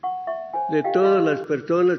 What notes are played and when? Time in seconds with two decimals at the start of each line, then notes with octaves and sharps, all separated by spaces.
0.03 F#5 C#6
0.27 E5 C#6
0.53 C5 C#5 G#5
0.84 G4 D#5 F5 G5
1.02 G#4 D#5 F5 C6
1.19 G4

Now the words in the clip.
de todas las personas